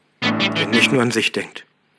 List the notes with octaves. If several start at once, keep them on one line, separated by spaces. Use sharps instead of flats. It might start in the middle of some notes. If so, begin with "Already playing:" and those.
A1 A2 A3 B3 D4
G3
E3
A2 A3 B3 D4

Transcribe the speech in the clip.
der nicht nur an sich denkt,